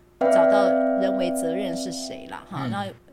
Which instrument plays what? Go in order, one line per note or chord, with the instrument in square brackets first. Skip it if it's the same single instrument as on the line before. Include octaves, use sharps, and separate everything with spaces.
[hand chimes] C4 B4 D5 E5 F5 G5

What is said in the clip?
找到人为责任是谁了哈。嗯、那